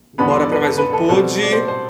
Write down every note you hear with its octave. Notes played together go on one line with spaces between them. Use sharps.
E2 D3 G3 B3 B5
C6
D5
B4
A4
B4
A4
B2 G3 C4 A4
D5
C5
C5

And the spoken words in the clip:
Bora para mais um pod.